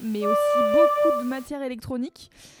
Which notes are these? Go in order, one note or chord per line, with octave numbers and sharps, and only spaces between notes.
D5 D6